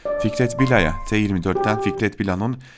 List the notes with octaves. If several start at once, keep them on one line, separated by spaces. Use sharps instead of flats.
D5
C6
G4